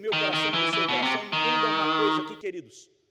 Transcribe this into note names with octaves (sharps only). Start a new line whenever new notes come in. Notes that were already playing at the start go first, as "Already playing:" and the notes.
D#3
D#3
E3
E3
B2
C3
D#3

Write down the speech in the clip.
meu coração e do seu coração. Entendam uma coisa aqui, queridos.